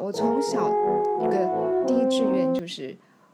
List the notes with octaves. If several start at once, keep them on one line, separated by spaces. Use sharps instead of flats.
A2 E3 G#3 B3 G#4 A#4
C3 F3 A3 C4 F#4 G#4
E3 G3 B3
E3 A3 C4 E4 F#4
A2 E3 A3 C4
B2 F#3 B3 C4
D#3 F#3 A#3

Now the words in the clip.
我从小一个第一志愿就是，